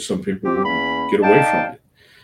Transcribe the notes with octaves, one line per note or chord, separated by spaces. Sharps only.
C4 G4
E2 A#3 C#4 B5
D#4 D5 F5 G5 A5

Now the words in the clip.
Some people will get away from it.